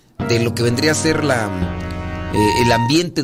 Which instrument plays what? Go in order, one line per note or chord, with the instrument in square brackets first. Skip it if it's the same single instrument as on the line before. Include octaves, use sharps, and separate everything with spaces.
[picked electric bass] G2 C#3 A#3 [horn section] A#4 E5
[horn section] F#3 D#4
[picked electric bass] D1 F2
[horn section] A#5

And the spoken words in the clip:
de lo que vendría a ser la, eh, el ambiente